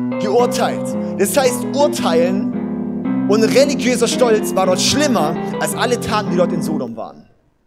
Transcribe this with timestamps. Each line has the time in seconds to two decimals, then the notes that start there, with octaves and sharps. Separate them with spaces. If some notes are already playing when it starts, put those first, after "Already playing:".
Already playing: B2 B3
0.12 C5
0.38 C3 G3 B3 C5
0.92 G#2 F3 G#3
1.45 B2 G#3 B3 B4
1.63 G#4
1.80 F4
1.98 B2 G3 B3
2.52 G2 F3 G#3 B3
3.05 C3 G3 B3 C4
3.58 G2 F3 G#3 B3
4.11 G2 F3 G#3 B3 D#4
4.38 F4
4.65 C3 G3 B3 G#4
4.92 G4
5.17 F2 D3 G#3 F4
5.36 G4
5.53 B4
5.71 F2 C3 G4
6.24 G2 F3 G#3 B3